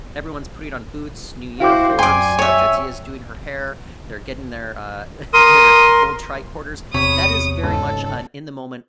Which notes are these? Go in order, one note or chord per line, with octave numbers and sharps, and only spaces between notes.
E4 F#4 C5 F5 G5 D6
F#2 D5 G5 G#5 C6
C#5 E5
A#4 C6 D#6
E2 C3 C#5 B5 D#6
G#1 G#2 C#3 A4